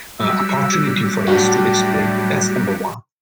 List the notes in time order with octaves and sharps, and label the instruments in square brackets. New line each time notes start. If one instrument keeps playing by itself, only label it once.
[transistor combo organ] F#3 G3 [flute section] E6
[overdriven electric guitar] A2 [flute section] D4 [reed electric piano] F#4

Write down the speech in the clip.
uh, opportunity for us to explain. That's number one.